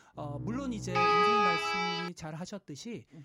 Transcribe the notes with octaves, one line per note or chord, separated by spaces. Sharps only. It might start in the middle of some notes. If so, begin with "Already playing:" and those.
B1
E4 G#4 G#5 D#6
E6